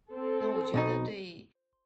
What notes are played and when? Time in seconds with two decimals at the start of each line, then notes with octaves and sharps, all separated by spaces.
0.10 C4 A4
0.74 B1 B2 D#4